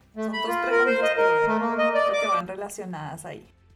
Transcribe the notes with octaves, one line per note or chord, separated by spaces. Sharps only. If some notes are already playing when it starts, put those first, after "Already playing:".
A3
B5
F4
A#4
C5
D#5
A#4
A3
A#3
D#5
D5
D6